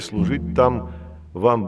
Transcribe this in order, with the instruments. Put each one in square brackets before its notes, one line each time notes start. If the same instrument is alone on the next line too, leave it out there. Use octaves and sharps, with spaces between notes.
[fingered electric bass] D#2 F3 A3